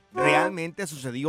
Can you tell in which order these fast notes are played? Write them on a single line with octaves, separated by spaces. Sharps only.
F#4 C5 D#4